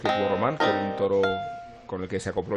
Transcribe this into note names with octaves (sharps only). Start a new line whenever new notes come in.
G#3 C4
G3 C4 D#4 A#4
F5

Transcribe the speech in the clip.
que tuvo Román con un toro con el que se acopló,